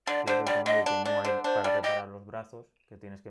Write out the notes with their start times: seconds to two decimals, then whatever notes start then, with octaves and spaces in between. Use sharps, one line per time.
0.07 D3 D5
0.27 D3 C5
0.47 G3 D5
0.66 D3 D#5
0.86 D4
1.05 D4 D5
1.25 D3 C5
1.44 D4 C5
1.64 G3 D5
1.83 G4 D#5